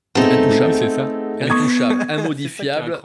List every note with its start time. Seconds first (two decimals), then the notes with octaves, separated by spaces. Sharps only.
0.15 A3 B3 C4 D#4 G#4
1.50 B3 C#6 D#6 G#6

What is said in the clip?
Depuis Intouchable. c'est ça Intouchable, immodifiable.